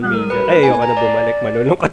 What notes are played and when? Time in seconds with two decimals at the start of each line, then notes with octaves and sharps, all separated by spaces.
0.14 A#4
0.30 B4
0.63 G#5
0.82 A#5
0.97 D5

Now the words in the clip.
media, ay, ayoko na bumalik, malulungkot